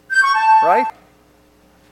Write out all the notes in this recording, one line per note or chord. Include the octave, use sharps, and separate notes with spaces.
G6
C#6
A5